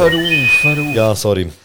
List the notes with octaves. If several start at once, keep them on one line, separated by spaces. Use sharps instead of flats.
A#6
F#7
A6
G7
D#7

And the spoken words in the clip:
hör auf, hör auf. Ja, sorry.